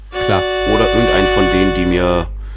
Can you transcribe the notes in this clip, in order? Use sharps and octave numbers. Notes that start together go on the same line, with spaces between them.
F#4 D5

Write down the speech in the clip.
Klar. Oder irgendeinen von denen, die mir